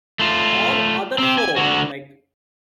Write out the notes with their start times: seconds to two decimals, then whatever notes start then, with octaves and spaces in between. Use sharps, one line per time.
0.19 A3 F4
1.18 C4 G4
1.38 G#5
1.56 D3 F#4